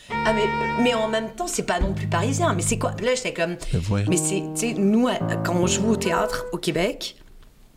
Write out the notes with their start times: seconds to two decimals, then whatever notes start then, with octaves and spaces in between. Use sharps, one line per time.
0.11 D2 A#4
1.81 G#2 D#3
4.07 D#3
5.20 A1
5.62 F1
6.05 B4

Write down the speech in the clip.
Ah, mais, mais en même temps, c'est pas non plus parisien. Mais c'est quoi? Là, j'étais comme. Mais voyons. Mais c'est, tu sais, nous, quand on joue au théâtre au Québec,